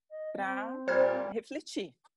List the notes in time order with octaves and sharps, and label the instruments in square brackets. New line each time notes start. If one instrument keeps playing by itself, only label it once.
[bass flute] D#5
C4
[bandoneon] A#2 G3 [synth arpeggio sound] C5 F6 G#6